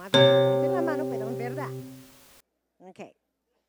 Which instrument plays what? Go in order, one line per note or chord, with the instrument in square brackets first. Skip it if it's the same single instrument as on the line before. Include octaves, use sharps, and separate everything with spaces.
[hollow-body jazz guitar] C3 [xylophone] C#5